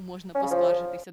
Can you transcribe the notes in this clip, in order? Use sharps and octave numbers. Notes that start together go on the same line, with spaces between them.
C#4
C#3
F3